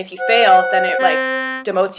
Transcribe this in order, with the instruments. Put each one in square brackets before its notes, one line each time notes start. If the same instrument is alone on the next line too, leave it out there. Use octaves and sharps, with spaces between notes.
[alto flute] C5 [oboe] F#5
[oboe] C4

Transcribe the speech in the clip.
if you fail, then it like demotes